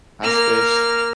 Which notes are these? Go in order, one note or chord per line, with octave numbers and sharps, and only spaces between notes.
A#3 F6